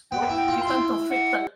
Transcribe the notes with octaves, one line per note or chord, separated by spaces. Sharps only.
B3 G5
E4
G5
F4
C6
E4
F#5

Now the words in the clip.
¿no? ¿Qué tanto afectan